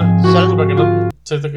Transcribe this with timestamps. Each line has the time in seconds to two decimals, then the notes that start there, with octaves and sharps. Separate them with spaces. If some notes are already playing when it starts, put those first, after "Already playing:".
Already playing: G#2 F3 C4 G#4
0.24 F#4
0.77 F4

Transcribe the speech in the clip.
disculpa que no se,